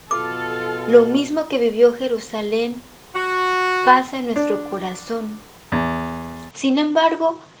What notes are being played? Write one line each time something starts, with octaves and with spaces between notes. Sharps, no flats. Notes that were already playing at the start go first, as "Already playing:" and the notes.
B2 F4 A4 D6
F#4
D4
E2